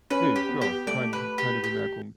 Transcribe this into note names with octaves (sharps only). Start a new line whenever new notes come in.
C#4 B4
G4
B3
G4
A3 D5
B4
G4
G4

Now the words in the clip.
Nee, ja, kein, mhm. keine Bemerkung.